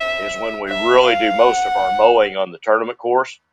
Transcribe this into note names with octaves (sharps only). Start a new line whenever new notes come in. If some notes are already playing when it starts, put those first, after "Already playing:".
Already playing: E5
E5
F5
F#5